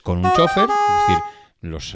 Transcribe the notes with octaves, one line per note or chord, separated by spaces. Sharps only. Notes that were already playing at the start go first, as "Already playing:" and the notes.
F#4
D#5
G5
G4
G#4